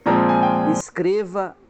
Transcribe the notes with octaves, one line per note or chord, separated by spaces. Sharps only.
A#2 F3 G#3 C4 A#5
G#5
G5
G#5